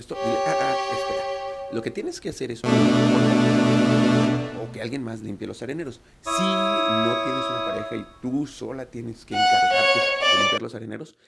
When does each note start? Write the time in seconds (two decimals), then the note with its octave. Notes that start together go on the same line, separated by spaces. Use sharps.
0.13 G4 C#5
2.64 B2 A3 D4
6.26 E4 C#5 D#6
9.34 F#5
9.72 C#5
10.22 D5